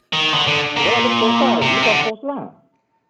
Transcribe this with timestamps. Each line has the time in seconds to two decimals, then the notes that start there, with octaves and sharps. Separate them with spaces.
0.13 D#3
0.34 D3
0.48 D3
0.77 A#2
1.62 C3
1.82 D3